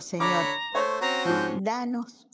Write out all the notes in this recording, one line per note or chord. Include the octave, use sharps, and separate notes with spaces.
D3 C#5 A#5 B5 D6
A3 C5 C#5
C4 C#4 F#4 A#5
G#2 F3 G6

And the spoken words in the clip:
Señor, danos